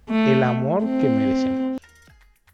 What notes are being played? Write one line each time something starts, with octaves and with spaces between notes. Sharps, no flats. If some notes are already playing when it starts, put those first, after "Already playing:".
A3
C4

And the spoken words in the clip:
el amor que merecemos.